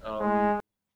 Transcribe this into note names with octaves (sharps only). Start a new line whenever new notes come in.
G#3